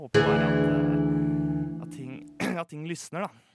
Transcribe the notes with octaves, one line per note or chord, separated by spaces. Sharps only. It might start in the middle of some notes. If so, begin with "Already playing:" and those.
D2 E3 G#4